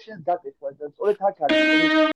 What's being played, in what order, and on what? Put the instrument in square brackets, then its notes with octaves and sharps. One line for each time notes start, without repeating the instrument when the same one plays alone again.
[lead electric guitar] D#4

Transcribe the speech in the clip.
შენ გაწესვა და სწორედ აქ არის ჩვენი